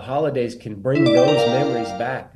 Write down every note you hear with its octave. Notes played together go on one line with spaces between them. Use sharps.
E4
D5
G5
A#4
F5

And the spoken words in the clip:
holidays can bring those memories back.